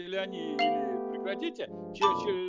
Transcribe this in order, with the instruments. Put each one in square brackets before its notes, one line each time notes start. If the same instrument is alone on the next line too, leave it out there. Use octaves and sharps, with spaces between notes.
[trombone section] A3 B3 G4
[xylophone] F5 F7 F#7
[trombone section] G2 F3 G#3
[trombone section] B1 F2 A#2 [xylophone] A5 B5 D6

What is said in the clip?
или они, или прекратите, че, че,